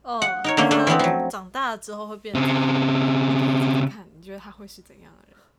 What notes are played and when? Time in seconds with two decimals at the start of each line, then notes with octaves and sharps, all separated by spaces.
0.22 F#5
0.44 D#4 A#4 C#5
0.57 D3 A3 A#3 C#4
0.71 A3 D4
0.87 E3 F3 B3 C4
0.99 F3 F#3
2.35 C#3 C4